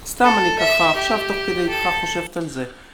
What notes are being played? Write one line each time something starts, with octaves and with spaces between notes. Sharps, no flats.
A4
E5
G4
A4